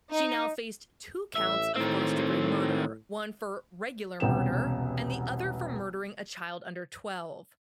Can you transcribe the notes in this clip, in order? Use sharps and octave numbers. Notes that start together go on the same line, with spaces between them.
D#4
A1 E5
A2 D#3 C4
E1 C2 B3 C#4 G5 E7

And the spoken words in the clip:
She now faced two counts of first degree murder one for regular murder, and the other for murdering a child under 12.